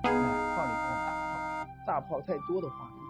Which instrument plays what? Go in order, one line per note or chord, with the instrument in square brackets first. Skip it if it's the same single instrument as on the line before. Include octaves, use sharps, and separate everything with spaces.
[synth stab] B3 G#4 [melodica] D#4 F5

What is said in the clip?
奶泡里面的大泡。大泡太多的话，